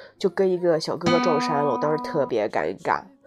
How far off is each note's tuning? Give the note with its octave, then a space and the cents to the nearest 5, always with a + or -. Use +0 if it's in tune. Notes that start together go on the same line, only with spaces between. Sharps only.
B3 +0 F#5 +35